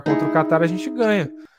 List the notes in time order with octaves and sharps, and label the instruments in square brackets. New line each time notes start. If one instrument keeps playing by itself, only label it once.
[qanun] D#4 E4 G#4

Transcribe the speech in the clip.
contra o Qatar, a gente ganha.